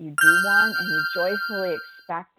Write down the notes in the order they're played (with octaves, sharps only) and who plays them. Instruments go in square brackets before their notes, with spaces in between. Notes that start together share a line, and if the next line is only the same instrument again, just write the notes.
[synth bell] F6 G6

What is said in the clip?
you do want, and you joyfully expect